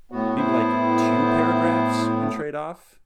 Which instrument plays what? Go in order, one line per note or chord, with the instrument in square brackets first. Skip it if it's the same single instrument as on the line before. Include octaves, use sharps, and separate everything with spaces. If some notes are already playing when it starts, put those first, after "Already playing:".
[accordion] A2 B3 [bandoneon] F#4
[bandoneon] E4 C5